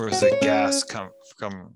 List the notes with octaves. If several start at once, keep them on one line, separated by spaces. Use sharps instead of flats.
F#4
C5
C#5
C#4